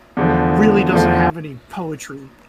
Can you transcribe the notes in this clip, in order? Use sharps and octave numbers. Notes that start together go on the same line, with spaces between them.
E2 D3 F3 A3
E2 D3 F3 A3